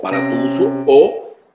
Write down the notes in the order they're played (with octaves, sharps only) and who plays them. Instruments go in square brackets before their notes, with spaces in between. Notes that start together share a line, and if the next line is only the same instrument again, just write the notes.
[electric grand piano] C3 A#6 D7 [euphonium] C#4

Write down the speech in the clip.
para tu uso o